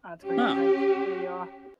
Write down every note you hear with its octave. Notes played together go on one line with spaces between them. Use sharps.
C#4 G4